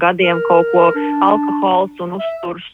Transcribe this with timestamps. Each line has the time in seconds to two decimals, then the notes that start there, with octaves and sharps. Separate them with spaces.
0.22 A#4
0.95 D4
2.19 E5